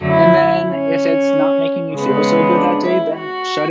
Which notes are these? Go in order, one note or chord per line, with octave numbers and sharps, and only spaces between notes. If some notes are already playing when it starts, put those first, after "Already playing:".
Already playing: F#2 D3 F#3 A3
E4
C#4
C#3 G#3 B3
D4
E4
F#4